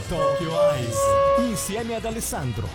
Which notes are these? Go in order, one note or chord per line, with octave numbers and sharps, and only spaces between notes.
C#5
D5
C#5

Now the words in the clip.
Tokyo Eyes. Insieme ad Alessandro.